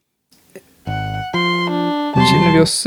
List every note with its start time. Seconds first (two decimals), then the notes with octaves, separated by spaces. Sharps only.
0.87 G#1 F#5
1.34 F3 C6
1.70 D4
2.16 E1 F#3 G3 A5 C6